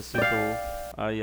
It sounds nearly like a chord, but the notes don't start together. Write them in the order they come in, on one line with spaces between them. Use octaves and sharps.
G5 D5 F5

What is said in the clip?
citou, aí